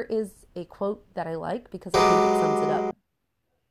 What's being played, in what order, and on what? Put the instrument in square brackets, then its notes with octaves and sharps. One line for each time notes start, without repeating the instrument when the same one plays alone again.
[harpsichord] F#3 G#3 G4 B4 D6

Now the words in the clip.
is a quote that I like because I think it sums it up